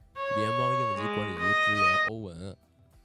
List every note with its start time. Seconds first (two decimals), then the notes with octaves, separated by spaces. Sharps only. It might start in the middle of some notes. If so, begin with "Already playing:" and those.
0.16 C#5
0.97 G#3
1.38 D#5
1.74 D#5